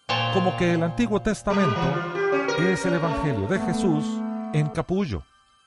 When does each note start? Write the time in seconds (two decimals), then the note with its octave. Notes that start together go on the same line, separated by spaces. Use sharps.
0.09 A#2 C5 C#5 F5 G5 A5
1.50 G3
1.76 E3
1.92 F4
2.15 G4
2.32 C#4
2.48 A#4
2.83 C#4
3.03 A3
3.56 A3 B3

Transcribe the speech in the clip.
como que el Antiguo Testamento es el Evangelio de Jesús en capullo,